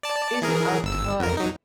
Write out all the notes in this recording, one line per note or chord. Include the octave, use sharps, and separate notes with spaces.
D5 A5
E3 G#4 A#4
G1 E6
F2 A#4
F#3 D#4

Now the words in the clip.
Is it of time?